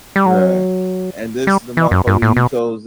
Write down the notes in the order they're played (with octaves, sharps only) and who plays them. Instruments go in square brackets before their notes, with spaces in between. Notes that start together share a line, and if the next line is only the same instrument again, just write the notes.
[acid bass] G3
F#3
G3
E3
F#2
G2
A2
B2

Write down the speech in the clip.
Right. And this is the motherfucker you chose